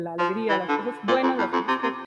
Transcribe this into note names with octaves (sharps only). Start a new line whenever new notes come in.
F3
E3
D3
A#2
F2
E2
F2
C3
C3